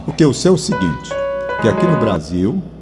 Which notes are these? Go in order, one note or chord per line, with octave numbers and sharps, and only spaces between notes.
B4
C#5
B4
G#3
F#3
G#3
B3